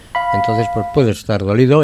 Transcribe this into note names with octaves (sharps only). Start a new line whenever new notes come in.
F5 B5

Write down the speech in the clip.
Entonces, pues puedes estar dolido.